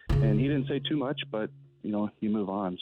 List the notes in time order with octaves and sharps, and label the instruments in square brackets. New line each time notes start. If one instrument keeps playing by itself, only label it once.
[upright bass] C#3 F4